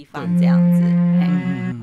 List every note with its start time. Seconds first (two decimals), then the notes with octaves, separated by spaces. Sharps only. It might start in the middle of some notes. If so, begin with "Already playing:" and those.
0.19 F3
1.12 F#3